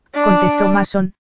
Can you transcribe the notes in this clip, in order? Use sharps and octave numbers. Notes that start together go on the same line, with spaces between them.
D4